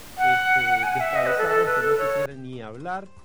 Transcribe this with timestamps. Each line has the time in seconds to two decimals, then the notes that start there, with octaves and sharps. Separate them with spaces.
0.18 F#5
0.83 G#5
1.00 E5
1.16 D#5
1.26 B4
1.38 A4
1.49 A4
1.66 B4
1.81 A4
1.98 C#5